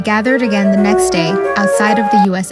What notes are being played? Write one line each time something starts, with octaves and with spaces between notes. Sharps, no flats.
A#4
C#5
E5
F#4
E4
G4
C#5
A#4
G#5